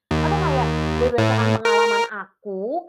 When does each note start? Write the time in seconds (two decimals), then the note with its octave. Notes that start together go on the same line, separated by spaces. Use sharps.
0.11 D#2
1.18 A2
1.65 A#4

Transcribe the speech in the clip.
Atau kayak berdasarkan pengalaman aku,